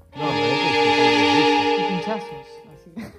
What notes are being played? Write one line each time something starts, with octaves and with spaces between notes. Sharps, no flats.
D4 G#4 A#4 G#5